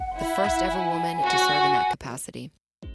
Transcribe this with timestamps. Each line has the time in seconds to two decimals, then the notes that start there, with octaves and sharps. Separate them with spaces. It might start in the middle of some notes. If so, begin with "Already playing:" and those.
Already playing: F#5
0.17 E4
0.72 G#5
1.25 F#4